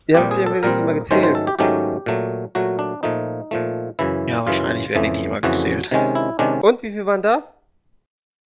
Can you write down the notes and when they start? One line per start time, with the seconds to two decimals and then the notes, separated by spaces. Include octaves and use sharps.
0.14 A#2 G3 C4 G4
0.31 G#4
0.46 A4
0.63 A#2 G3 C4 A#4
1.11 G#2 D#3 F#3 A3 C#4 C5
1.23 C5
1.35 A4
1.47 G4
1.59 G#2 D#3 F#3 A3 C#4 G4
2.06 A#2 F#3 A3
2.55 A#2 F#3 A3 F#4
2.79 D4
3.03 A#2 F3 A3 D#4
3.51 A#2 F3 A3
3.99 F#2 C#3 E3 E4
4.47 F#2 C#3 E3 F4
4.95 F2 C#3 E3 A3
5.43 F2 C#3 E3 A3 F#4
5.91 C3 D#3 G#3 C#4
6.15 E4
6.39 C3 D#3 G#3 C#4 D4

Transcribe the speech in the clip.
Die haben wir nicht immer gezählt. Ja, wahrscheinlich werden die nicht immer gezählt. Und wie viel waren da?